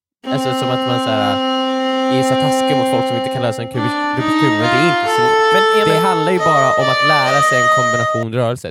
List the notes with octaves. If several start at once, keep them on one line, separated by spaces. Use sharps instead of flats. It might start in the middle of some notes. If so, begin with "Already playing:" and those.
C4
D4
D#4
F4
A4
D#5
D5
D#5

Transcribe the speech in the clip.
alltså, som att man så här, är så taskig mot folk som inte kan lösa en kubisk, Rubiks kub, men det är inte svårt. Men, Det Emil, handlar ju bara om att lära sig en kombination rörelser.